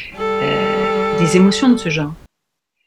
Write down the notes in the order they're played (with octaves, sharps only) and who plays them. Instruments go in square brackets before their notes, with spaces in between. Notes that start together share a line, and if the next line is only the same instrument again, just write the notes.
[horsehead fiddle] G3 A4